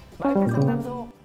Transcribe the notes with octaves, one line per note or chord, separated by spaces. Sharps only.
C#4
G3
A#2
C#3
A#3